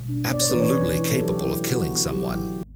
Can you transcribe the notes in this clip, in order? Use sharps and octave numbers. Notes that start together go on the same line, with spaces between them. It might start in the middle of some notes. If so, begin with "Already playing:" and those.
Already playing: B2
D4
B3 D5
C#5
B4
E3 C#4 C#5
E3
E4
A4
F#3 G4
E4
D3 F#4
B3
F#3 G4
E4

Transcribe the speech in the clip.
absolutely capable of killing someone